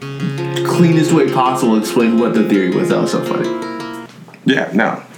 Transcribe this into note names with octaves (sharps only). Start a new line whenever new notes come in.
C#3
C#3
F3
F3
C#3
C#3
C4
C4
G#3
F3
C4
C4
G#3
G#3
F4
G#3
C4
F4
A#3
E4
A#4
A#3